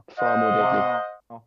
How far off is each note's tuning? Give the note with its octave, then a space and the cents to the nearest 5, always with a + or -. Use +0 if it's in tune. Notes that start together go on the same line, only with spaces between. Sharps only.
C5 +0 D#5 +0 F#5 -35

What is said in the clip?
Far more deadly. Wow.